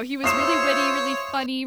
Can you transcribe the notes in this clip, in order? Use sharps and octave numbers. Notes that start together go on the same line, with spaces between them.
F4 C5 C#5 E5 D#6 C7 E7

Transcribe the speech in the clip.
he was really witty, really funny,